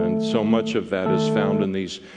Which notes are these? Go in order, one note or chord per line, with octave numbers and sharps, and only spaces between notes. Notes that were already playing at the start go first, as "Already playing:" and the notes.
Already playing: D#3 F#3 A3 A4
D#3 A3 A4